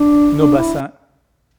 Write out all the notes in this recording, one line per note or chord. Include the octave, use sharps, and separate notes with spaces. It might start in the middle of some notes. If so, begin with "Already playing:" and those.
Already playing: D4
D4
E4